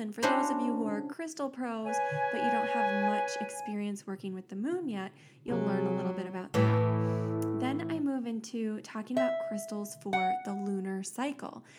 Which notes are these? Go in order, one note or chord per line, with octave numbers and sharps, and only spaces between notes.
C#4 D4 E4 F#4 C5
B4 C#5 G#5
C3 F#3 G#4
A2 E3
E5
F#5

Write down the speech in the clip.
And for those of you who are crystal pros but you don't have much experience working with the moon yet, you'll learn a little bit about that. Then I move into talking about crystals for the lunar cycle.